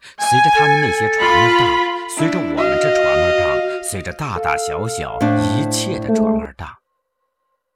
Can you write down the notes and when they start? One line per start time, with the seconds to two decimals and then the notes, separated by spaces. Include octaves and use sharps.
0.23 G#5
0.56 A4
1.21 F4 B5
2.17 D4 E4
2.58 F#4 D#5 F5
4.36 A4 F5
5.21 A2 D4 C5
6.09 G#3 A3